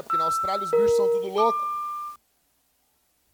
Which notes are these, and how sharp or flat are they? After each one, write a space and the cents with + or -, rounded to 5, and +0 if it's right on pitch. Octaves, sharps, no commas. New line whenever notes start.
E6 +15
A#4 +10
D6 +25